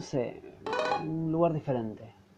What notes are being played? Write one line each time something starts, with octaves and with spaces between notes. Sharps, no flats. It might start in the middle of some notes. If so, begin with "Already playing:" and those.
A4
B4
D#5
B4
G#5